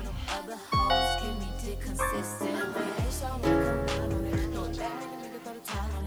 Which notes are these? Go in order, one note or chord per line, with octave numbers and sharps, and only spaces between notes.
C#6
C5 F5 F#5 G#5
C5 C#6 D6 G#6 A6
G#2
G#3 D4 E4
D#1 F6 G#6
A3 E4 G4 A4 D#5
C#3 E3 C#4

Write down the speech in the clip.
them other hoes. Give me dick consistently. Hey, so I wanna come down on it. Throw it back, make a nigga throw the towel on